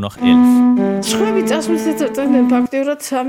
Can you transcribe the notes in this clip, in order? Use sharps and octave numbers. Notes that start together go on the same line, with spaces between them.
B3
G3
A3
A3
B3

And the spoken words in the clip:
noch elf.